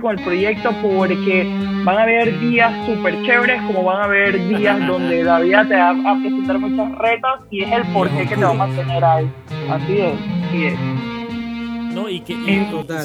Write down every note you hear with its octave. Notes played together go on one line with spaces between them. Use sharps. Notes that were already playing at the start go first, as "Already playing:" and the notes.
C#4
D#4
G#3
G3
D#3
G#3
A#3
C4
C4
G#3
F3
C#3
A#2
C3
D#3
C#3
D#3
A#3
G#3
F3
D#3
F3
C3
A#3
A#3
A#3
G3
G#3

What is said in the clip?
con el proyecto porque van a haber días súper chéveres como van a haber días donde la vida te va a presentar muchas retas y es el por qué que te va a mantener ahí. Así es, así es. No, y que y, En y total,